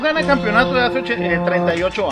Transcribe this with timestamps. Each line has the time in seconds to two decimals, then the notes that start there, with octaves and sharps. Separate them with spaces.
0.18 F3
1.17 F3